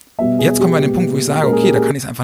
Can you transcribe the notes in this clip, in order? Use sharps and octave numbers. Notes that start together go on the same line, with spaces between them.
B2 G3 B3 E5
G#4
G4
A#2 G#3 B3
A#2 G#3 C#4 A#4
G#4
G4
G#4